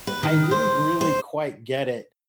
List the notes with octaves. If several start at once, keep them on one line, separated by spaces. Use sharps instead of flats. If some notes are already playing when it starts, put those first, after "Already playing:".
B4
D#3
C5
C5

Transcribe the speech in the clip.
I didn't really quite get it.